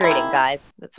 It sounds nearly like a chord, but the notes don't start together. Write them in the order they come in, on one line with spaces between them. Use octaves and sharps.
G#3 E4 A#3 D#3